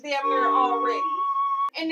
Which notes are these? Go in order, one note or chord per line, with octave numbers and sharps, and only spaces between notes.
D4 G4 A#4 C#6
C#6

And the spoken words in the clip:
damn near already? And